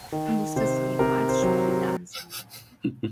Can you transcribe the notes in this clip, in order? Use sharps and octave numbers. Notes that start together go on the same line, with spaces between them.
D#3
C3 C5
C3 A#4
C5
F#3